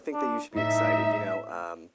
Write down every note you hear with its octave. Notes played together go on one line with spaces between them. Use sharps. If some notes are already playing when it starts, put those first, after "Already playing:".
D4
A2 D#4 E5